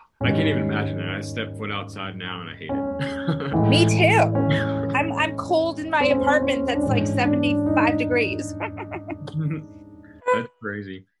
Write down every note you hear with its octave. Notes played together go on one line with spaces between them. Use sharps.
G#2 D#3 G3 C#4
C#4
A2 E3 G#3
C#4
C4
C#4
C4
C#4
D4
G#2 E3 G#3 C#4
D4
D#4